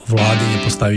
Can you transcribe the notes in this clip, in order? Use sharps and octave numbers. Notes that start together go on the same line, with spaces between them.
C3 G3 D4 E4 G4